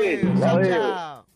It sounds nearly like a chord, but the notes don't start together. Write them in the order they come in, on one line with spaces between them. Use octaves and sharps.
F#3 G3 C3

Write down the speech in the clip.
Beijo, tchau, valeu. tchau.